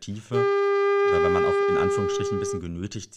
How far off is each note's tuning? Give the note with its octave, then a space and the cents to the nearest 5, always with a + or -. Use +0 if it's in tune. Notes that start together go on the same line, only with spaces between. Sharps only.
G4 +40